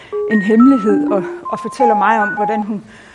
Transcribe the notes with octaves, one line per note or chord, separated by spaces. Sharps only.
G#4
A#6
E6
D4
F4
C6
G#5
F#6
G#5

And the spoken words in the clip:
en hemmelighed og, og fortæller mig om, hvordan hun